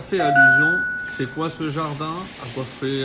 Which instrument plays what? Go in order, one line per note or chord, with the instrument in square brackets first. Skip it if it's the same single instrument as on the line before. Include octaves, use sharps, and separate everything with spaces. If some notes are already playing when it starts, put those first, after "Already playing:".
[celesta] F5
F#6